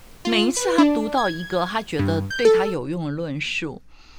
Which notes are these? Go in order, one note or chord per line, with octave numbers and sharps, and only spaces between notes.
F4
B4
D4
G#6
G2
G6
A4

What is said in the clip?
每一次他读到一个他觉得对他有用的论述，